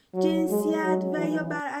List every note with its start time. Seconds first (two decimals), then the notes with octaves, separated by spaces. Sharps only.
0.14 F#3
0.49 G#3
0.83 F#3
1.17 E3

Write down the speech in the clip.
جنسیت و یا بر